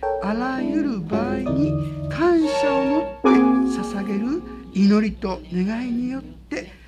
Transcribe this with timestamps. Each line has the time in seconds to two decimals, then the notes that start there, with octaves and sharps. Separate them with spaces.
0.03 A4 A#4 C#5 G5
0.58 G#3 D4 E4
1.12 G2 G#3 C#4 F4 F#4
1.46 E2 D3 D#4 E4 D5 D#6
2.42 A#4 C#5 A5
3.24 A#3 C4 F#4 G#4 G#5 D6